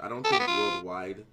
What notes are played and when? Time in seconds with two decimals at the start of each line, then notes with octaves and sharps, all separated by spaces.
0.25 A4
0.32 G4
0.40 B3
0.47 F4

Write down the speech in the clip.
I don't think worldwide